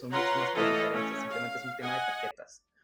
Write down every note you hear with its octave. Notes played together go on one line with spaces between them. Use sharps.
F4 B4 C#5 F#5 A#5 C6
E3 A3 E4 A4 D#5 F5
A3 C#4 C#5
F5
D#5 F#5 G#5